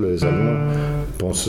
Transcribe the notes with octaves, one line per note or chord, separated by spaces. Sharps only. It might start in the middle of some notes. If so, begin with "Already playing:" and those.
D3